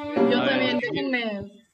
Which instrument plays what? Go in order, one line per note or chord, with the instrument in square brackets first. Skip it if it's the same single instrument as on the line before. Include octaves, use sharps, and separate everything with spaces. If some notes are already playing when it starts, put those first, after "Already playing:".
Already playing: [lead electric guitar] D4
[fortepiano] B2 G3 A#3 C#4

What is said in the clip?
Yo A también, déjenme.